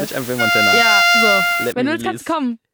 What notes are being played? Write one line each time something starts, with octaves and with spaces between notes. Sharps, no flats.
F5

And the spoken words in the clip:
Bitch, einfach Montana. Ja, so. Let Wenn du willst, kannst kommen.